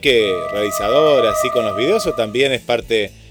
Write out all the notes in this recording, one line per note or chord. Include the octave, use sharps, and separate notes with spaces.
D#5 E5 D6 D#6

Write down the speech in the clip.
Que realizador así con los videos o también es parte,